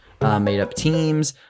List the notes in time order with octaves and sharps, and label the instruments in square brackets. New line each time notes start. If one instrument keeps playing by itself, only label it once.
[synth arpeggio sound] C#3
G#5
C#5
B4
A1
C5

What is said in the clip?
uh, made up teams.